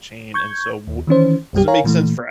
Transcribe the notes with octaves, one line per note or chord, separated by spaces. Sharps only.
C#6 G6 G#6
D#2
D#3 E3 C#4 C5
B1 F#2 G3 G4
A#4 C#5 F5 G#5 A#5
A#2 E3 A3